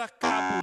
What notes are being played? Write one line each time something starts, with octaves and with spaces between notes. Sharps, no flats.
E2
F#2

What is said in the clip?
a cabo